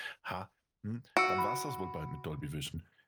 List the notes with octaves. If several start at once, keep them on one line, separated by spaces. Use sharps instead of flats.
F#4 E6 C#7 D7
B5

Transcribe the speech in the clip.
ha, hm, dann war es das wohl bald mit Dolby Vision.